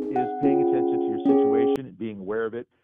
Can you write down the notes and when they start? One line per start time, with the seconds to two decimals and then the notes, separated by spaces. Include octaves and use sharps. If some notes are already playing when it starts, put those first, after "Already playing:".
Already playing: C4 D#4 G#4
0.16 F#5
0.43 C#4 F4 G#4
1.26 C#4 G#4